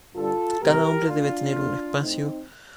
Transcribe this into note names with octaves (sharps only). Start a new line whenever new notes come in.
G2 D3 G3 F4 A4
C2 C3 F3 A3 G4 A#4
D#2 D3 A3 D4 F4
D#2 D3 F3 A3
A2 A3 C4 D#4